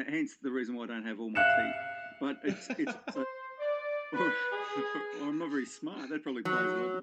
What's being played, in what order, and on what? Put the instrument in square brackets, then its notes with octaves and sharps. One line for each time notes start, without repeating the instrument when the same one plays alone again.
[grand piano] E5 F5 F#6 C#7 E7
[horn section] C5
D5
B4
G#4
[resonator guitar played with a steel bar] F#3